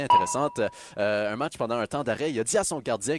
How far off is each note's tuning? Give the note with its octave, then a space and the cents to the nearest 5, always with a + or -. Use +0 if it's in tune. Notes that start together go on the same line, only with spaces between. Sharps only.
B5 -35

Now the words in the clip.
intéressante. Euh, un match pendant un temps d'arrêt, il a dit à son gardien